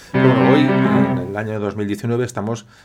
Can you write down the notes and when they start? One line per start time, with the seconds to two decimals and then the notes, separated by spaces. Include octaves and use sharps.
0.14 C3 G3
0.41 G3
0.68 G3
0.85 G#3
0.95 G3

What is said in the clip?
Pero bueno, hoy, en el año 2019, estamos